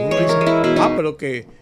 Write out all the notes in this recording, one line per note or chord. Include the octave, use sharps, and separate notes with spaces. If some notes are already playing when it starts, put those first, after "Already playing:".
Already playing: G#3
C#5
E3
A#4
G#3
E4
B2 E4
D#4